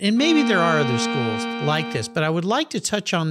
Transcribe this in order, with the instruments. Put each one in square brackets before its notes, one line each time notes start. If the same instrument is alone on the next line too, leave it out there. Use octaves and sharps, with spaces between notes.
[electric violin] A#3 G5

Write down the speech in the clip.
And maybe there are other schools like this, but I would like to touch on